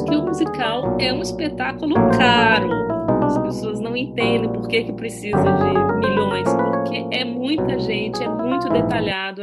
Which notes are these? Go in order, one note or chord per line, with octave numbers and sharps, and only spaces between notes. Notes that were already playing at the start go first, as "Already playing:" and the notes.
Already playing: D#2 D3 G3 B3
E4
F#4
G#4
D5
B1 A#2 F#3
A#1 A2 F#3 A#3 C#5
C5
B4
A4
B4
A#4
E4
C2 B2 G#3 D#4
D4
D#4
A#1 A#2 G3 C4 F#4
G1 F#2 D3 F#3 G4
G4
G#4
G#4
A#4
C5
B4
A#4
A2 F3 A#3 C#4
B4
C#5
C2 B2 F#3
G#4
D#4
E4
F4
A#1 G#2 E3 E4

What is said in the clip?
que o musical é um espetáculo caro. As pessoas não entendem por que, que precisa de milhões, porque é muita gente, é muito detalhado,